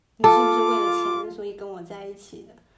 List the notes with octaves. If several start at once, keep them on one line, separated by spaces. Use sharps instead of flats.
F4 A4 A5 D6